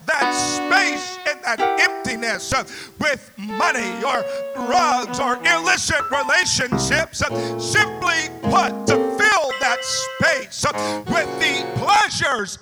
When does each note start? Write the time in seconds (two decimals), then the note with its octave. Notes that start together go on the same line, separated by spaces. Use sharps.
0.21 B3 D4 F#4
1.58 E4 G4 A#4 F#5
3.50 A4
3.78 A#3
4.10 C#5
4.58 B3
5.06 B3
5.42 E3
6.00 E6
6.13 A5
6.72 C2
7.29 A#2 A3 C#4
7.78 E2 B2 A3 G#5
8.43 G#3 A#3 C4
8.88 A#3 C4 C#4 G4 A4 G5
9.49 C5 E6 B6 F#7
10.73 G#2
11.07 A#2 C#3 F3 A#3 C#4 F#4